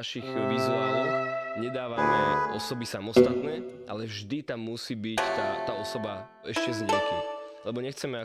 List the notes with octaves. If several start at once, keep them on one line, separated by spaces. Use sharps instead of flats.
C3 E5
D2 G#4 B4
B2
C3 F3 F#3 A3
E4
A4 D5